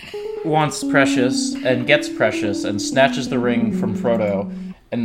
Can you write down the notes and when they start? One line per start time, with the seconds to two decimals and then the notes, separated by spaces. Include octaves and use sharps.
0.14 G#4
0.25 A4
0.37 G#4
0.82 C#4
1.18 B3
1.52 C#4
1.70 D4
1.87 E4
2.21 F#4
2.33 E4
2.45 D4
2.92 B3
3.27 B3
3.43 G#3
3.61 G#3
3.71 F#3
3.81 G#3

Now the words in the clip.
wants Precious and gets Precious and snatches the ring from Frodo and